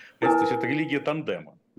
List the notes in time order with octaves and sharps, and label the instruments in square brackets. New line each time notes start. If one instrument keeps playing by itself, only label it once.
[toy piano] E4 A#4 B4 G#5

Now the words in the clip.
Знаете, то есть это религия тандема.